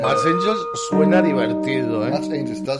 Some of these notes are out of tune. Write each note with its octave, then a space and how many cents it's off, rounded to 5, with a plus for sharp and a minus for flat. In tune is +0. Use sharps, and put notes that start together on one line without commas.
A#4 +5 D#6 -20
G3 -35 D#4 +0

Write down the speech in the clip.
Mars Angels suena divertido, ¿eh? Mars Angels, Star